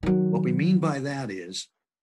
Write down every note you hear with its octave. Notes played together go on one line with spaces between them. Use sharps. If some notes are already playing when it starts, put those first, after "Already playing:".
D#3 F#3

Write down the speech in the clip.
What we mean by that is